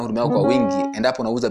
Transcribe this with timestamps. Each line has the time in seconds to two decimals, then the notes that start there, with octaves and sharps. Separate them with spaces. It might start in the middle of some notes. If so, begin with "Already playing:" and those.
0.23 D3
0.30 B3
0.37 D3
0.44 C#4